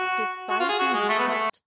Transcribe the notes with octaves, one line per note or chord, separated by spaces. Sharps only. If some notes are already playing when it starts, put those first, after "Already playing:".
Already playing: F#4
F#4
F4
G#4
F#4
G#3
A3
B3
A3